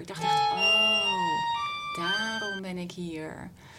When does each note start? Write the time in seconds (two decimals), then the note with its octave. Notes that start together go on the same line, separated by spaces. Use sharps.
0.19 A4 G#5
0.56 E5 F7
1.06 A#5
1.56 D6
2.03 G6